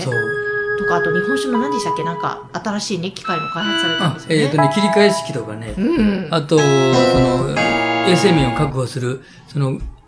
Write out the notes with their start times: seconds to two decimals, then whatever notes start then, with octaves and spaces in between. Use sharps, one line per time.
0.12 G#4 G#6
1.54 B5
3.25 E6
3.60 E4 F#6
4.58 E5 G#5 B5
6.58 F4 E5 G#5
6.93 B2 C4 B4
7.57 A#2 D#4 E4 G#4 C#5 F5